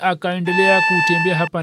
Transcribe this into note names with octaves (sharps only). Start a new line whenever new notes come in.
A5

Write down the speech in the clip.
akaendelea kutembea hapa